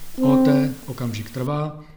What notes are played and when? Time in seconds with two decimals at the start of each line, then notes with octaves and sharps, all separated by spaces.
0.19 C4